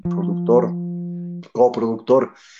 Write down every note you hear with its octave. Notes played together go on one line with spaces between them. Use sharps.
F3